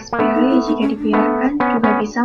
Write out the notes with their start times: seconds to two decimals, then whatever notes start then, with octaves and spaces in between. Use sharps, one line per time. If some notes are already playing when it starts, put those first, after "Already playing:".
0.13 A#3
0.19 A3 B3 D4
0.35 D#4
0.50 E4
0.67 D#4
0.81 C#4
0.98 D4
1.13 A3 B3
1.60 B3 C#4
1.84 B3 C#4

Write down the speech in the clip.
sepele jika dibiarkan juga bisa